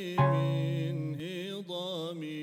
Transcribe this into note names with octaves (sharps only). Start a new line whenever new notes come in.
C#3 G#5 C6